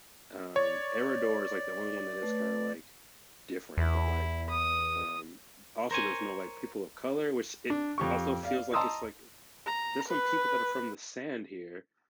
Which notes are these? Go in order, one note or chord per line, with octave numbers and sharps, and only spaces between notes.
C#5 D5
A3 B4
E2 E4
D#6
A#4 C5 C#5 G#5
D4
F2 G4 C#6
D5 F5
D#5 A5 A#5 C6 D#6 E6
A#5
B4